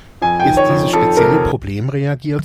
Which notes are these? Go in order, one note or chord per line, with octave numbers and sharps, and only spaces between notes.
F2 G#5
G5
D#3
C#5
F2
F2 A4
C3 A#4